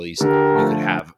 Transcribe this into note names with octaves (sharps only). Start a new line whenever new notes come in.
D3 G4 A#4
F3 A3